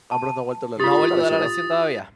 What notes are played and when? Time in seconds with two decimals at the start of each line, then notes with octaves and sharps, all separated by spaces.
0.12 A5
0.80 F4 G4 D#6 A6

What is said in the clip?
Ambrose no ha vuelto de la lesión. ¿No ha vuelto de la lesión todavía?